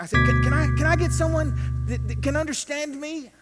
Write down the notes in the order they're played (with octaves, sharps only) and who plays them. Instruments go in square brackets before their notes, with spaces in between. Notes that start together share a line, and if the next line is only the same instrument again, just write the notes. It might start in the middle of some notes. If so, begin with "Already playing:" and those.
[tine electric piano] D2 B2 D6 G#6 B6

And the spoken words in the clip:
I said, can, can I, can I get someone that, that can understand me?